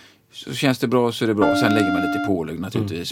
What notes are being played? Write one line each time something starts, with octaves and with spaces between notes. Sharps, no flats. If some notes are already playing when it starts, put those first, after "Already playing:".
D4 F5